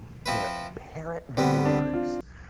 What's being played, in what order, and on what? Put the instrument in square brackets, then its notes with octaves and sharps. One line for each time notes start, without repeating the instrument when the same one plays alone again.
[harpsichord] F3 C4 E4 B4
[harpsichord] D3 G3 B3 [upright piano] C4
[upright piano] D4
F4